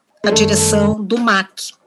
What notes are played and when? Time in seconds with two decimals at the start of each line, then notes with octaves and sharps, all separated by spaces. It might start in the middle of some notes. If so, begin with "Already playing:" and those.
0.24 G#3
0.31 F#2 D#3 G3 A3
0.59 A3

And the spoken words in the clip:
a direção do MAC,